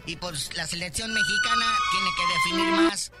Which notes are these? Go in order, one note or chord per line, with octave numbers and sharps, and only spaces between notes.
F#6
D#6
C#6
C6
E4